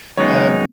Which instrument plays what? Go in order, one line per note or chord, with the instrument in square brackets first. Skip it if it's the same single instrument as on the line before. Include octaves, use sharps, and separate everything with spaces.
[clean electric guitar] F#2 D#3 G#3 B3 D#4 [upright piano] C#5